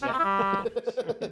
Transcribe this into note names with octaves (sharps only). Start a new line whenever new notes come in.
C#4
A#3
C4
E4
G3